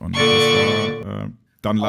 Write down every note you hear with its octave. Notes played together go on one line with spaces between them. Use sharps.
A#2 D3 D5 C#6